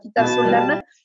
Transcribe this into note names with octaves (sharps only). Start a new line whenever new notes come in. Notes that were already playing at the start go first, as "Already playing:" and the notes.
B2 A5
G3